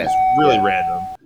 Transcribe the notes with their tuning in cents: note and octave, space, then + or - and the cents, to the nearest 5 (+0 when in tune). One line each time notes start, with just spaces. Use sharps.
F#5 +25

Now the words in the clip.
it was really Yeah. random.